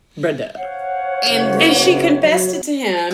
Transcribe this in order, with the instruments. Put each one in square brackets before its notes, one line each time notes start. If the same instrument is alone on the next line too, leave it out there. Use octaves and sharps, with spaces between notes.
[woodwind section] C5 F5 F#5 [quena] C#5
[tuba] F#1
F#1
F#3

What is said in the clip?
Brenda. And then And she confessed it to him.